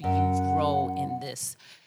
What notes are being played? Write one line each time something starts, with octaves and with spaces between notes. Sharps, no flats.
F#2 F#5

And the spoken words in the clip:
you grow in this